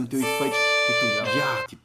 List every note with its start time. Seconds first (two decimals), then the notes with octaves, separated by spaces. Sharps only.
0.21 A4 D5
0.52 D5
1.26 C5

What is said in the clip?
meteu efeitos e tu, Yeah. tipo,